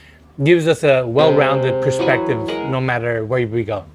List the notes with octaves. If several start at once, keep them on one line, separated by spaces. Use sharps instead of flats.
C3 G#3
E3 F#3 F#5 G#5
G#3 A#4 F#5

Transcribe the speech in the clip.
gives us a well-rounded perspective no matter where we go.